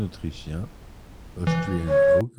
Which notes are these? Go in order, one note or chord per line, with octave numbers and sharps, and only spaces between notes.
E3
C#5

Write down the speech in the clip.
autrichien, Austrian Oak